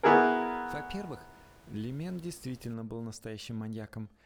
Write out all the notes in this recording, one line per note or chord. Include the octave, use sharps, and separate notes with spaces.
B3 E4 F#4 G#4 A#4